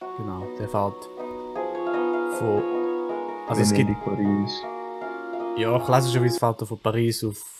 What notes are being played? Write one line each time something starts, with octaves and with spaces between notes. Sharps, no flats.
F#3 F#4
B3 D#4
F#3
B3 D#4
F3 G#4
C#5
F5
B3 D#4 D#5
F5
F3 D#5
C#5
B3 D#4
C#5
G#3 A#4
A#4
D#4 G#4
A#4
G#3
G#4 A#4
D#4 F#4
G#4
A#3 A#4
C#4 F4 F5
F5
A#3 D#5
C#4 F4
G#3